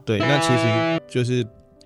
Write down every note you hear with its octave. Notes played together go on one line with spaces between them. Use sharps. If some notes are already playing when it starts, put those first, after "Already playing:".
E4 B4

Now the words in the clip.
对，那其实就是